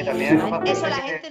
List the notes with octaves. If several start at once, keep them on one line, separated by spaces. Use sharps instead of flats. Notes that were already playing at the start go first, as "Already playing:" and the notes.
Already playing: A2 F#4
A3
A2
A3
F#4
A#2 G4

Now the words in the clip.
eso, la gente